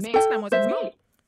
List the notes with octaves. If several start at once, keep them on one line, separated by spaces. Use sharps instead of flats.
A4 G5
C5 E5